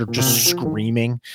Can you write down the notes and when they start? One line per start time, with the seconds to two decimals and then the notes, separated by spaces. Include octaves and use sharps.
0.08 A#2
0.18 C3
0.27 A#2
0.46 F3
0.65 D#3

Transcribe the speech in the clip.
are just screaming.